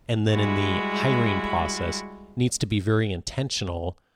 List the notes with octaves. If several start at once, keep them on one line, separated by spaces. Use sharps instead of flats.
G3 G#3 E4 F#4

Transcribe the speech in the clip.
And then in the hiring process, needs to be very intentional